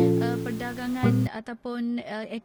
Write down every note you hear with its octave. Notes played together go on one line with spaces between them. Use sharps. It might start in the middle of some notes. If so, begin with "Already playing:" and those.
Already playing: A#2 F3 C#4 F4 A4
A#2 G3 A#3